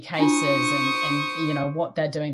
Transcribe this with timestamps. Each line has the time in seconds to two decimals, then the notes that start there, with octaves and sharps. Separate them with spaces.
0.19 D4 E4 F4 C5 C#6 D#6